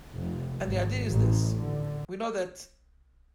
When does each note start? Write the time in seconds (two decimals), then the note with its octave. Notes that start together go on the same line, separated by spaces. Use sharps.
0.14 F1
0.66 G#1
1.08 A1
1.56 D3